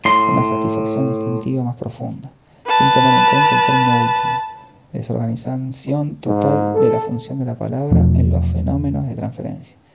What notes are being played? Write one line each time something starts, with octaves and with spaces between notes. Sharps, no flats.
A2 C6
B4 A5
G#2
A4
E2 B2 F3 A3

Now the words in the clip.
una satisfacción instintiva más profunda, sin tomar en cuenta el término último, desorganización total de la función de la palabra en los fenómenos de transferencia,